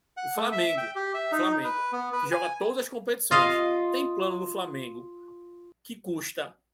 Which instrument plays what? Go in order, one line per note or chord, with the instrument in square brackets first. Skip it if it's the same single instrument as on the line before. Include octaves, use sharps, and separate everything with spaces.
[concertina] F#5
A3
E5
G5
G4
E5
D#4
B4
B3
B4
G#5
[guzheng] F4 D#5 F5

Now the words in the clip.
O Flamengo, o Flamengo, que joga todas as competições, tem plano no Flamengo que custa